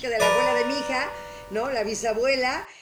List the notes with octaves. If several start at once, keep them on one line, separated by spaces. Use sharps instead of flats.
A#4 B4 D5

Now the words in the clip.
que de la abuela de mi hija, ¿no? La bisabuela.